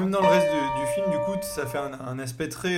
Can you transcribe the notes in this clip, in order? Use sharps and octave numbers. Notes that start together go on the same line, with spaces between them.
D5 A#5